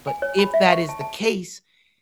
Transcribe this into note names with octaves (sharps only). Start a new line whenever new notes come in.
G#5
C#5
B5
E5
C#6
A5
A5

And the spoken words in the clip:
but if that is the case,